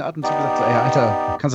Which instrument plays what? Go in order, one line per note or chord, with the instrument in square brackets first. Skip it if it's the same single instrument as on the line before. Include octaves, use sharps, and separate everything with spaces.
[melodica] B3 D#4 G4 D5